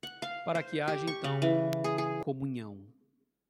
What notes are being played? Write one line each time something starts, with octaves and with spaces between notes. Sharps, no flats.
F#5
F5
C5
G4
C#6
C#3
E3
G#4
G#4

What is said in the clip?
para que haja então comunhão.